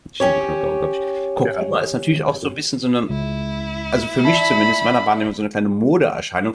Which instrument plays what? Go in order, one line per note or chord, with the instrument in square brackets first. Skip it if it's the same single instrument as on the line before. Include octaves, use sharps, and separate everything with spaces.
[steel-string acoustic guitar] C#4 G4 C#5
[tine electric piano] C#2 [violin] E4
[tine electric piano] D5 E5 A5 [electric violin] B5